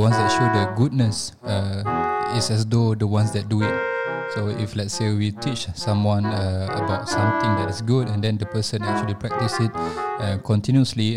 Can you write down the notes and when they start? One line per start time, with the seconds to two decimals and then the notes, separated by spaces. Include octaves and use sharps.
0.10 A2 E4 F#4
0.54 F#3
0.98 E2
1.42 B2 F#3
1.85 E2 F#4 G#4
2.29 B2 F#3
2.73 F2
3.17 C3 E3
3.60 F2 A#4 C5
4.05 C3 E3
4.48 A#2
4.92 F3
5.36 A#2
5.80 F3
6.23 F#2 E4 F#4
6.67 C#3 E3 F#4 G#4
6.81 E4
6.89 C#4 D#4
7.07 F4
7.10 F#2 D4 E4
7.55 C#3 E3
7.99 G#2
8.42 F3
8.80 F4
8.85 G#2 E4 F#4
9.30 F3 G#4
9.37 G4
9.44 F#4
9.51 F4 G4
9.73 E2 G#4
9.85 A4
9.96 F#4 G#4
10.17 C3 F3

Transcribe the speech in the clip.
ones that show the goodness, uh, is as though the ones that do it. So if let's say we teach someone uh, about something that is good, and then the person actually practice it uh, continuously,